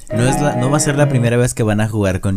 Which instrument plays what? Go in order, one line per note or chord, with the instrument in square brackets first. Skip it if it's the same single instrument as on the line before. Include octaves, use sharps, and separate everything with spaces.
[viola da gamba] D#3 F#3 [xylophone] D#5
[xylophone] G#5
F#5
[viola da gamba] D#3 [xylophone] D#5
[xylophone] A4
G#4
[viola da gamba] C#3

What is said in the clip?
No, es la, no va a ser la primera vez que van a jugar con